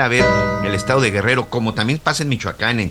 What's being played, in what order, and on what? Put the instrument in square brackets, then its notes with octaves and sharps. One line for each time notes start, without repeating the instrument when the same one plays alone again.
[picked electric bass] B1 G#2 G3 [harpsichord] D#4 B4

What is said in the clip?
a ver el estado de Guerrero como también pasa en Michoacán en